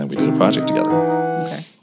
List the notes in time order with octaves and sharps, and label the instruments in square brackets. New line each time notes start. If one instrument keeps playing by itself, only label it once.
[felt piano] C3 D#3
[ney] D#4 [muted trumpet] D#5
[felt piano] E3 [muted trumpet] F#5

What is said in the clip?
then we did a project together. Okay.